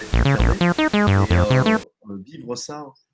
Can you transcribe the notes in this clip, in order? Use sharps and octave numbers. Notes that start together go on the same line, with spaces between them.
A#1
C#3
A#1
F3
D#4
G#3
G2
F2
C3
A3